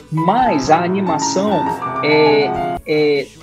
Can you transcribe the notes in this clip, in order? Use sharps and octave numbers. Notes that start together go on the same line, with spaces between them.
B5
A#5
A5
A#1 G#5
F#3
A2
C#3 A5
A#5
C#3
F2 A5
E1 A#5
D6
C3
D6
C3 A5
G#3 G#5
F#5
F3
F5